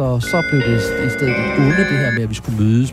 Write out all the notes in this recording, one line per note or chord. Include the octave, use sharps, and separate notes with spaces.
A1 F#6 C7
A2 F#3 G3 A#4 C5
G3 G#3 F#4 C5 D5 C#7 D7
G#6 A6